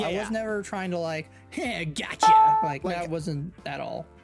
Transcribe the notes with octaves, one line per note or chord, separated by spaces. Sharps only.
A4